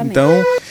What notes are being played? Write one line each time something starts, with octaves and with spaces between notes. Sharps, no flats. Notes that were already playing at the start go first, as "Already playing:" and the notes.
B4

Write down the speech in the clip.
Então,